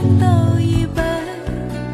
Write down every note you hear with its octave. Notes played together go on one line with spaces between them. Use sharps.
G2 A#2 D#3 A#3 C#4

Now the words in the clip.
到一半，